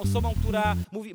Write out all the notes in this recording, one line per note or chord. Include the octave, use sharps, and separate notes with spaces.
G2
D#2
D#1
G3
F2